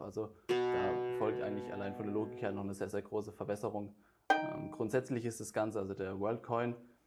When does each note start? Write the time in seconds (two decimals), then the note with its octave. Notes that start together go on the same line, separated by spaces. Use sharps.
0.49 B2 B3
4.30 D#4 G5